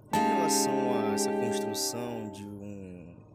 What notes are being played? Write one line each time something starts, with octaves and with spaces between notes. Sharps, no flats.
G#3 C#4 D#4 F4 G4 A5